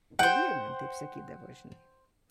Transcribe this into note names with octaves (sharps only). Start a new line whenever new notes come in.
C5 F#5 G5